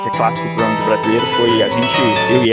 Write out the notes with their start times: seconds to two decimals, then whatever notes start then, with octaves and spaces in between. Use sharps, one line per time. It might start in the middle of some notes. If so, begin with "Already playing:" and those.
Already playing: G3
0.13 E3
0.35 E3
0.58 D#4 A4
0.81 G3
1.03 C3 A4
1.19 B4
1.26 C3
1.33 B4
1.48 A2 B4
1.71 F#3
1.82 E5
1.93 F#3 D#5
2.16 A2 A5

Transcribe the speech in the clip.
que é clássico problema de brasileiro foi a gente, eu e